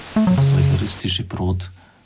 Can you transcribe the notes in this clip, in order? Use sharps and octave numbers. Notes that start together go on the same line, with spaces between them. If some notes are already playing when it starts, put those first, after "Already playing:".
A3
F#3
C#3